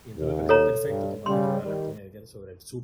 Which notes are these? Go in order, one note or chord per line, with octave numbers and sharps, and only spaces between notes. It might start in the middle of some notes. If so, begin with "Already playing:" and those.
D#2
A4 C#5 A#5
G2
C#3 G3 C6
D#3 G3